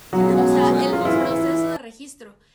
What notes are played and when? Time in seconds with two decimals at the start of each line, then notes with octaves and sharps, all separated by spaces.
0.13 B2 F#3 G#3 C#4 F4 F#4 G#4
0.93 F4
1.05 E3 E4